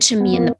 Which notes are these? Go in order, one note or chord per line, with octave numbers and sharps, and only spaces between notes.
B3
A#3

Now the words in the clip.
to me in the